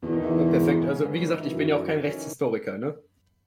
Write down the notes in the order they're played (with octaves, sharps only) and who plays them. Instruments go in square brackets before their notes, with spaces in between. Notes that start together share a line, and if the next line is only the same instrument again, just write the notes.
[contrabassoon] E2 [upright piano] B2 B3
[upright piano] D#3 D#4
[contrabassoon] E2 [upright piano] E3 E4
[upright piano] G#2 G#3
F#3
G#2 G#3
C#3 C#4
B3
C#4
D#3 D#4
E3 E4
[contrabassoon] F#2
[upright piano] C#4
D#3 D#4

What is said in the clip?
Ja, perfekt. Also, wie gesagt, ich bin ja auch kein Rechtshistoriker, ne?